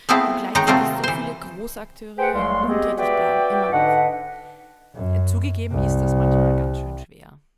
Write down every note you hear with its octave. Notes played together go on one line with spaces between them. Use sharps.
A3 B3 C4 E4 G#4 F5
D#3 G#3 D#4 C#5 G5 A#5
C3 F#3 A3 A#3 C4 F4
E3 C5
G#4 B4 C5 F#5 G5
C2 F#3 G#3 A3 F5 C6
G#3 B3 C4 G4 G#4 D#5
F#4 B4 D5 E5 G5
G#2 D3 D4 B4 D#5 F#5
F#2
C2